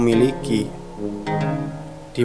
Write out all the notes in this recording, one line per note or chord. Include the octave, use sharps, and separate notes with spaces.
C#3 F3
C#3
G#2
G#2 D#3
C#3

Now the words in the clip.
miliki, di